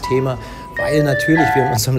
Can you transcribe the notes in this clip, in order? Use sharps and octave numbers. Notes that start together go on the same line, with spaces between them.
B5
D5 A#6
A6
F5 F#5 A5 G#6 B6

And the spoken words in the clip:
Thema, weil natürlich wir in unserem